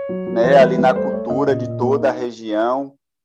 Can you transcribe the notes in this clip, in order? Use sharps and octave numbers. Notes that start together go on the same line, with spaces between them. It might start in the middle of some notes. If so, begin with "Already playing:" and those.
Already playing: C#5
F#3
F#3
E3 C5
G3 B4
G3 B4
A3 C5
A3 C#5
C#3 D#5
A#2
A#2
A#3
D#4